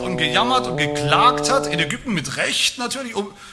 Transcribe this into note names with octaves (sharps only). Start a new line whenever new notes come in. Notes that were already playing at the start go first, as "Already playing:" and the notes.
Already playing: B2
D3